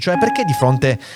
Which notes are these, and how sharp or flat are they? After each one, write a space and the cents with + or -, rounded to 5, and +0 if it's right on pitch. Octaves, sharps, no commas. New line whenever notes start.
C#4 +0 G#5 +0